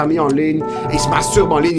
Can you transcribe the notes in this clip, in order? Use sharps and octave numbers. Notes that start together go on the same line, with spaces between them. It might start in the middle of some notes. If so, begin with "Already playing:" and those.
Already playing: B1 B2 A3 F#4
A3
F#3
B2 A4
F#5
C2
A5
B5
C2 A5
A3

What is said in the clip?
amis en ligne, ils se masturbent en ligne,